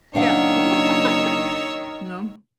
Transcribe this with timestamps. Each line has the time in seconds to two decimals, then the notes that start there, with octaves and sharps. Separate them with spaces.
0.15 F#1 D#3 D4 C#5 F5 F#5 E6